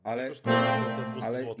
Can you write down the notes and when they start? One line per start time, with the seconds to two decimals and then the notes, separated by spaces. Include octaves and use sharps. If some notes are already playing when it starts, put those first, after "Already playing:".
0.45 A#2 A3 C4